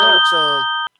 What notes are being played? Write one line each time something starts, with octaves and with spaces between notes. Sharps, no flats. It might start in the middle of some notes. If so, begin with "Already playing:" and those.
Already playing: A#5 D#6 G6 G7